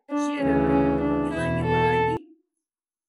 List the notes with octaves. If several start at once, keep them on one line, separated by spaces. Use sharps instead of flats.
D4
D2 C#3 E3 C#4
C#4
D4
E2 B2 E4
A4